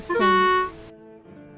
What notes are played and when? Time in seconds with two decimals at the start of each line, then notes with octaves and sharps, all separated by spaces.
0.10 F4
0.15 A#4
0.20 F#4